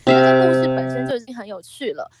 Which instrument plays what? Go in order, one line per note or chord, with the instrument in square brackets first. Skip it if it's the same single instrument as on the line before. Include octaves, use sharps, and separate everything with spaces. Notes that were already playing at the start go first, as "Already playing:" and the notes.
[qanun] C3 E5 F5